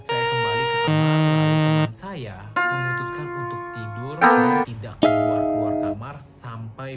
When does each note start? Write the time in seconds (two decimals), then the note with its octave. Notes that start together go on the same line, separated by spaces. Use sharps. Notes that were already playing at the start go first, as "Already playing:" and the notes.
0.09 A#4
0.87 D#3
2.56 F4
4.21 A#3 B3 A4 G5
5.03 D#4 G#4 E5 F5